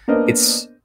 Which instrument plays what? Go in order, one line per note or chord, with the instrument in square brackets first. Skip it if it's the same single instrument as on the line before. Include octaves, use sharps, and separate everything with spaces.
[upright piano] A#3 B3 D4 A#4 C5 D#5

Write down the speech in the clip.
It's